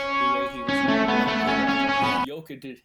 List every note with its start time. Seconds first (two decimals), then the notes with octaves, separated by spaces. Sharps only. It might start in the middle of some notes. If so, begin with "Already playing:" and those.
Already playing: C#4
0.69 C#4
0.88 A3
1.08 B3
1.28 A3
1.48 C#4
1.69 C#4
1.89 C#4
2.03 B3